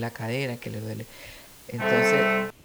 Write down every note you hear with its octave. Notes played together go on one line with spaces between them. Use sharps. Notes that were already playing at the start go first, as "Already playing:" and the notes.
C2 A3 C4 A4 E5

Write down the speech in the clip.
la cadera, que le duele. Entonces,